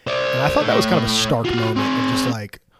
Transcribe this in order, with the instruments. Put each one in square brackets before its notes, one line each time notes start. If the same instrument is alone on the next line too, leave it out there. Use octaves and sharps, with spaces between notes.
[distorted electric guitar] C5 D5
A3 C#5
F4 F#4
C4 G#4